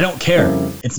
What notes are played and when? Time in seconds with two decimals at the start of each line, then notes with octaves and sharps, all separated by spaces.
0.36 F2 C#3 G3 A#3 E4